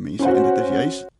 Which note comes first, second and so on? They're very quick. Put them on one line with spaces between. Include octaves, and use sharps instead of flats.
C#4 C5 F#5 F#4